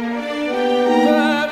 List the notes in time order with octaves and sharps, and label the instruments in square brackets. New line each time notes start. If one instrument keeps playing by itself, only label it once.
[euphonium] B3
[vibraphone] A#3 D#4 G5